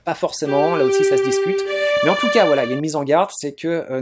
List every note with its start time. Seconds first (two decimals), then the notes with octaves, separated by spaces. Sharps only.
0.45 G4
1.68 D5